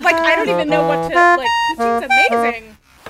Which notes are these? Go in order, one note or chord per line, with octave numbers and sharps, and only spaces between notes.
E4
F3
E3
F4
A#5
A#3
G5
A#3